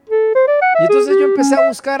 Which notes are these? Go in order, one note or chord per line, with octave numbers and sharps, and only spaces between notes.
A4
C5
D5
F#5
E5
G#4
G4
C#4
E5